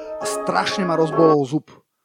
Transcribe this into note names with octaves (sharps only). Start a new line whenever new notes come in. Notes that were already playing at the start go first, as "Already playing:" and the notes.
Already playing: D#4 A4
C#4 G#4 D#5
C#4 G#4 D#5
F#3 A3 C#4 G#4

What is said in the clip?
a strašne ma rozbolol zub.